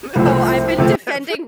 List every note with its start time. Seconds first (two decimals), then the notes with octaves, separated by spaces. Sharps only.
0.15 C2 C3 F3 A3 C4
0.78 C3 F3 A3 C4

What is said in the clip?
this. Oh, I've been defending